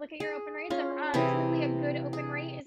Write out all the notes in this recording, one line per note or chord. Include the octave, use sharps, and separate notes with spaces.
G#4
C#4 F4
C3 E3 E4 G#4
G#4